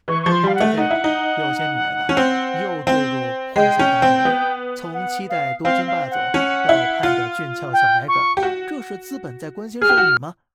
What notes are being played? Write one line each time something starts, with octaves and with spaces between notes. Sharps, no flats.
E3 C#6
F3 C#6
C6
G3 F5
F#5
A3
D#4 F#5
E4
D#4
C#4
C4
C4
G#3 G5
C#4
C4
B3
F#5
F5
C4 F5
F5
F#5
C#4
E4
F4
G5
C#6
G4
F#4
G#4 F6
G4
F#4